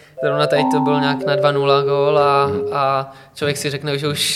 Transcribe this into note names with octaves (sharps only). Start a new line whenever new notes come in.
C5 E5
C4 G5 A5 A#5
G4 C#5 D5
G#4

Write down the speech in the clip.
zrovna tady to byl nějak na 2-0 gól a, a člověk si řekne, že už